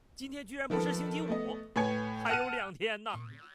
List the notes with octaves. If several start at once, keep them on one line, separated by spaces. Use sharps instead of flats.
D#3 F3 A4 B4
A3 B3 D#5
A2 B4 C#5 G#5 G#6 C#7
F#5 A5 F6 F#6 C#7 D#7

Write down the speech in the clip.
今天居然不是星期五，还有两天呢。